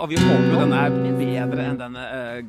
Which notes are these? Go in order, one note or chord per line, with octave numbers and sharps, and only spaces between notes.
C3 F#3 B3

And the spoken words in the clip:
og vi håper jo dom, den er bedre enn eh,